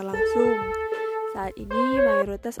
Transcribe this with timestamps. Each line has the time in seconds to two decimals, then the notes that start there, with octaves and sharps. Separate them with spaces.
0.13 A4
0.39 A4
0.92 A4
1.71 C5
1.97 C#5